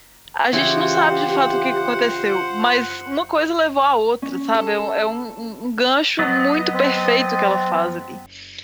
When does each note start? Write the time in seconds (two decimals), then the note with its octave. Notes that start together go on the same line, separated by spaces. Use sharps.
0.53 C#3 E3 F4 G4 C5 F#5
4.22 C#4
4.54 A4
6.19 F#3 B3 D#5
6.73 C4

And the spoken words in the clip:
A gente não sabe de fato o que aconteceu, mas uma coisa levou a outra, sabe? É, um, é um, um, gancho muito perfeito que ela faz ali.